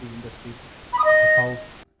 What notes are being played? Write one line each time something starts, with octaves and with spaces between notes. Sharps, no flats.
B5
D#6
D#5